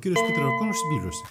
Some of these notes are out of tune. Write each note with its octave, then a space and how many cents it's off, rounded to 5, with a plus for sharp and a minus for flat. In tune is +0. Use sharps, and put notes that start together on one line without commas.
A#3 -45 B5 +45